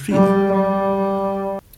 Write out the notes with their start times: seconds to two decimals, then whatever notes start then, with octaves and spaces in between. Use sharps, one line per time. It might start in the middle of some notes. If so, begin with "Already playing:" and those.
0.12 G3
0.52 G3